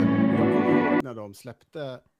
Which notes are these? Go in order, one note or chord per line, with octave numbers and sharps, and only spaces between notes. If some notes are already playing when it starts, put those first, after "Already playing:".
Already playing: A2 E3 G3 C#4
E3 B3 D4 F#4 B4